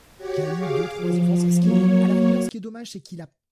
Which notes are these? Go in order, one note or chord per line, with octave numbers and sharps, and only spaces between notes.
F#4 G4 C#5
G#4 F5 D6
F3
F#3 A#3 C#5